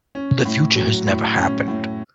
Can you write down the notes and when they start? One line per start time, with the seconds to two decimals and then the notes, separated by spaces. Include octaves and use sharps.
0.15 C#4
0.45 A2
0.76 F#3
1.07 A2
1.38 C#4
1.68 A2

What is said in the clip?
the future has never happened.